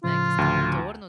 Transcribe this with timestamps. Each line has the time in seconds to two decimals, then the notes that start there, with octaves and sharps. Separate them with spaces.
0.04 A2 C#3 F3 F4
0.38 D2